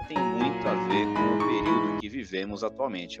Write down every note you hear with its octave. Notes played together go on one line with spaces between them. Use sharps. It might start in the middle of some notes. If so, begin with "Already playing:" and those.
Already playing: G#5
F#3 A#5
A#2 G#5
F#3
G#2 A#5
E3 G#3 B5
G#2 C#6
E3 G#3 B5